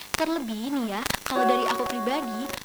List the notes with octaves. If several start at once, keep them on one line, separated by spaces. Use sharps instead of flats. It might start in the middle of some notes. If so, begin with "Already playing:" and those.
F#4 C#5